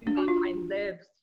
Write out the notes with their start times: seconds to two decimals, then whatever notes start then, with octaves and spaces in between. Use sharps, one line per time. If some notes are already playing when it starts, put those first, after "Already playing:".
0.07 D4
0.17 F#4
0.28 F4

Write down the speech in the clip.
über dein Selbst.